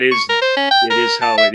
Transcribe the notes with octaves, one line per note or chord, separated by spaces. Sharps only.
C#6
A#4
C5
C#4
G5
A#4
A5
E5